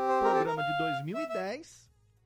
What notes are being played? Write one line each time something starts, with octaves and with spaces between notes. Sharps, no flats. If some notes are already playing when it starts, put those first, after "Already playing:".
Already playing: C4 G4
C5
A#4
A4
A#4
F5
E5
E5